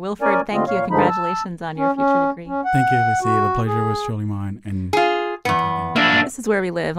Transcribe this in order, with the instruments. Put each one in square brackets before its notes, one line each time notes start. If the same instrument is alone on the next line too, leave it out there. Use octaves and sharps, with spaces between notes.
[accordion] C#4 A#4 D5 G#5
D3 G3 C4 F4 D#5
A#2 C#5 F5
G2 D3 F3 G#3 D#4 B5
A5 E6
[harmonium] C#4
C#4
C#4
F#5
F#4
G#4
[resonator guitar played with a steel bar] F4 G#4
E2 B3
[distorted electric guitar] A#3 D4 [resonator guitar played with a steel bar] E5